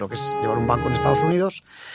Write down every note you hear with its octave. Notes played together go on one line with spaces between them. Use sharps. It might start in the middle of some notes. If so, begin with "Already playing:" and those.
C#3 G#4
G3
D#2
E3 G#4
C#3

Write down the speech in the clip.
lo que es llevar un banco en Estados Unidos.